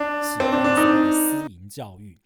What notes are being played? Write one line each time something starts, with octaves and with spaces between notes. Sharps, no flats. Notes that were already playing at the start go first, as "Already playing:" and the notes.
Already playing: D4
C4
D4
D4
D#4